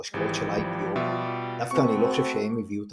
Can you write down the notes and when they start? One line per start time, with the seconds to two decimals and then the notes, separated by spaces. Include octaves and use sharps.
0.14 G#1 E3 G3 G#4
0.49 F3
0.96 B2 G3 F4 E5
1.71 A3 B3 C4 F#4 C#6